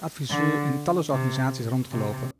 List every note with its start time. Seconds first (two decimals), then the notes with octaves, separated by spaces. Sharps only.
0.31 D3
1.12 C3
1.92 C3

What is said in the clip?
adviseur in talloze organisaties rondgelopen,